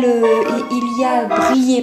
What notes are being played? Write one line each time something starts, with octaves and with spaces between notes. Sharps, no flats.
D5 A#5 C#6 D6
C4 D#4 A#4
C#6
D#4
E4 G4 E5 F5 D#6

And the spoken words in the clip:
le, il y a briller